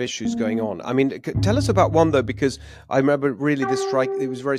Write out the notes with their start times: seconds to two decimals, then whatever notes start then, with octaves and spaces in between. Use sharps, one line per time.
0.25 A#3
1.35 D2 G#2 C4 C#4
3.62 G4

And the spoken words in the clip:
issues going on. I mean, tell us about one though, because I remember really this strike. It was very